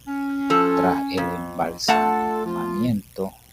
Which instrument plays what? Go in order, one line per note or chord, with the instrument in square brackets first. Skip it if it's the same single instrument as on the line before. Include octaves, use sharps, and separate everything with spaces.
[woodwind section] C#4
[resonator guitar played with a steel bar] F3 A4
F2
[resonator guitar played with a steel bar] A3 F#5 A5 [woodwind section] D4 F4 A4
[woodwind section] F3 F4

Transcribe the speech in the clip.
Tras el embalsamamiento,